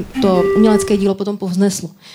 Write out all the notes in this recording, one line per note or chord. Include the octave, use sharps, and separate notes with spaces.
C4
A3
G4